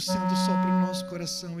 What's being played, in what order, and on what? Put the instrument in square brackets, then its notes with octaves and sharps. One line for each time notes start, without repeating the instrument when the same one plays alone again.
[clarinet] F#3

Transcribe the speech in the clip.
Santo, sopra no nosso coração.